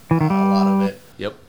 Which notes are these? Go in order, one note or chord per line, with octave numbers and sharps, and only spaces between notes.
E3
D#3
G3